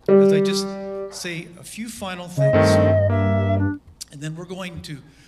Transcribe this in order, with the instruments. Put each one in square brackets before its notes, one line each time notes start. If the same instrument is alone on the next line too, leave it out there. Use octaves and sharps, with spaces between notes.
[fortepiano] G3
[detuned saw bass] C#3 [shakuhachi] D#5
[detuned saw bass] G2 [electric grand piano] D#3 A3 C4
[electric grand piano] A#3 [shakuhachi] E5
[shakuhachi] D4